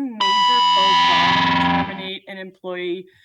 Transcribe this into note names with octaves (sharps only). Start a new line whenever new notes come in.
F2 B5